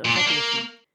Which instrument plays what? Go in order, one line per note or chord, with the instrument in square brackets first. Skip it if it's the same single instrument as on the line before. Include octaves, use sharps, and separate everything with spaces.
[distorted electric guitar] A#2
D4
A#3